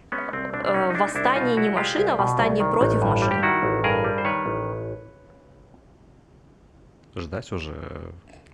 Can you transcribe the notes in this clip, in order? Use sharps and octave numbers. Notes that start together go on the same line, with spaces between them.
G#3 B3 C#4
C2 C4
B2 C4 D4
D4
C2 C#4 D#4
D#4
G#3 D4 E4
D#4
C2 D4 E4
B2 D#4 F4
C2 E4 F#4
G#3 F4 G4
C2
B2
C2
D#3
A1
G2
G3
G4
D#3 E4 F#4
A1
G2 G#4 A#4
G3
C5
D#3 B4 C#5
A1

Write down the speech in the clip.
э, восстание не машин, а восстание против машин. Ждать уже